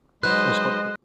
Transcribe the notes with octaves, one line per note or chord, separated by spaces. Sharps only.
F#3 G#3 D#4 B4 C5 D#5 F#6